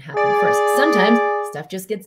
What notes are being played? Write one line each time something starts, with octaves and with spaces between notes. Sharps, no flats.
G#4 D5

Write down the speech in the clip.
happen first. Sometimes stuff just gets